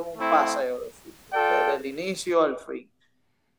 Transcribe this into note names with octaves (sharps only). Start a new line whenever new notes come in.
A3 C4 E4
F4 A4 D5 G5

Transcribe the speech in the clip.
un paseo de fútbol, desde el inicio al fin.